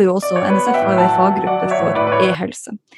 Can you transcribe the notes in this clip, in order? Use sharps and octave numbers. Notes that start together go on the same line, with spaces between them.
D5
C#5
B3 B4
B3 F#5
E5 G5
A2
F#3 F#5 A5
F#3
F#3
F#3 D5 F#5
F#3
C#5 E5
A2
A2 B4 D5
B4
A2 C#5